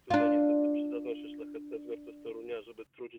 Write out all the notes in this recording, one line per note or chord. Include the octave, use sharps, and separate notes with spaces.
D4 F4